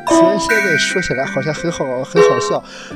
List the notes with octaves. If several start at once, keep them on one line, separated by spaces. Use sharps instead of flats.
E4 D5 E5 B5
F#6 G6 A#6 B6 C#7 D7
G#4 B4 C6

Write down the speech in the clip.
虽然现在说起来好像很好很好笑，